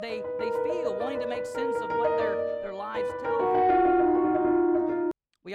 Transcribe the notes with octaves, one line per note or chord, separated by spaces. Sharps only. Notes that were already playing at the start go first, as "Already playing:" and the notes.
Already playing: D#5
B4
B4
A#4
B4
D#5
D#5
D5
B4
B4
A#4
A#4
A#4
D#5
D5
B4
B4
A#4
F#4
F#4
F4
F4
D#4
F#4
F4
D#4
F4
D#4
F4